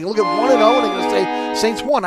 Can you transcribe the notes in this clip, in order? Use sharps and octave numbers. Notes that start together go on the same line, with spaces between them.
D4 F4 G#4 C6
D6
B3 D#4 G#4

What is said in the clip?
They look at one and zero and they're going to say Saints won.